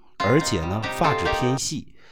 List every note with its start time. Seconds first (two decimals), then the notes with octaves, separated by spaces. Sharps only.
0.20 C3 F4
0.41 D#4
0.62 G3
0.82 C3 D#4 G4
1.04 D#4 F4 A4
1.25 A#3 D#4 G4